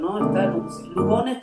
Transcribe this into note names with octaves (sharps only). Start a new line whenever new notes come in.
C3 D#3 A3 D4 D6
G2 D#3 A#3 D4 D6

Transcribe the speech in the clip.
¿no? Está Lugones